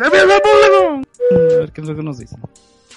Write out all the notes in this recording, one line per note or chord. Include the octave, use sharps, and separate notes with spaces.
D5
D5
C#5
B4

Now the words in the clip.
¿Qué piensa el público? Mm, A ver qué es lo que nos dice.